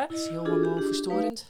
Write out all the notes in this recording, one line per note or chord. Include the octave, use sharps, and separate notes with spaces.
E4 D#5
D4 F4 F#4 G#4 A4
G4
D4 G4
A3 D#4 B4 F5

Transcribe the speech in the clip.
Het is heel hormoonverstorend.